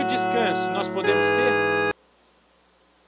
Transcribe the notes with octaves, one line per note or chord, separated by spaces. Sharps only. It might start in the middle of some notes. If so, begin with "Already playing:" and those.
Already playing: A2 F#3 F#4
G#2 E3 G#4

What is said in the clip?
o descanso nós podemos ter?